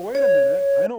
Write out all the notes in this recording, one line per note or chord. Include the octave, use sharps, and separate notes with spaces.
C#5